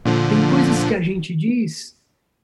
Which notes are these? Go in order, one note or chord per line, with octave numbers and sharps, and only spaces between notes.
A#2 D3 F3